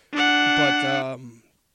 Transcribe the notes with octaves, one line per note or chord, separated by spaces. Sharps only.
D4 F#5